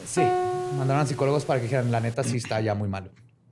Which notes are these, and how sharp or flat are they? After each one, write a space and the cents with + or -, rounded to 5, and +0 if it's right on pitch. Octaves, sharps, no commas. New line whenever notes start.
F#4 -30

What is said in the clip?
Sí, mandaron a psicólogos para que dijeran, la neta sí está ya muy malo.